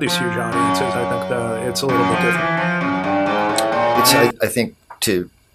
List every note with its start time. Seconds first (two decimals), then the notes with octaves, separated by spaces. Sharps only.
0.06 F3
0.52 F#2
1.89 F#2
2.11 F3
2.34 E3
2.57 F3
2.81 F#2
3.04 G2
3.26 G#2
3.49 A2
3.72 A#2
3.95 B2
4.06 C#3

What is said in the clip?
these huge audiences, I think that it's a little bit different. It's I, I think to